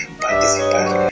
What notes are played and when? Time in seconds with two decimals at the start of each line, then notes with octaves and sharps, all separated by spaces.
0.20 D#5
0.28 G2 D5 E5
0.59 C#5 D#5
0.74 F#3
0.85 C#5
0.88 C5 D5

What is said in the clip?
participar